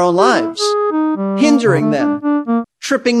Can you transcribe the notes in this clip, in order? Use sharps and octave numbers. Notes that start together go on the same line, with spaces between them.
G4
E4
G#4
D#4
G3
A#3
C#3
A3
D4
D4
A#3